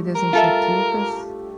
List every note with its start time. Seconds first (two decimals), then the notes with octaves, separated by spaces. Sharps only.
0.15 A#4
0.33 F4 A4 E5